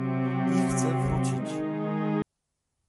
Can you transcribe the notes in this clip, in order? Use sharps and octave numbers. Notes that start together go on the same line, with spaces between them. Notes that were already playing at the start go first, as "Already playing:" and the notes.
Already playing: C3 F#3 C4
D#3 G#3 D#4 G#4